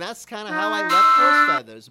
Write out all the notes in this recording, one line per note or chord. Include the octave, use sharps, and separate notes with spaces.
D#4
C6 E6
D4